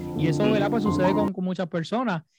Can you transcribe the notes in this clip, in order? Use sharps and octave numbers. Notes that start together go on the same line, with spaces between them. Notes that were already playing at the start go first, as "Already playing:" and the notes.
Already playing: F2 D3 F3
F2 D3 F3
F2 D3 F3 C6
A#5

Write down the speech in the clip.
y eso, ¿verdad? Pues sucede con, con muchas personas.